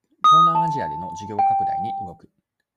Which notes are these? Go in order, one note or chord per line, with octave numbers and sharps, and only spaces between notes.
D#6
A5
G5